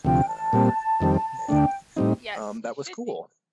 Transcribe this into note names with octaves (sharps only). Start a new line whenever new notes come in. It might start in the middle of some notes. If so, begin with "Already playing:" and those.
D2 C3 F3 G5
A5
A#2 G3 C4
F2 D#3 G3 C4
D2 D3 A3 D4 G5
A2 G3 C4 D#4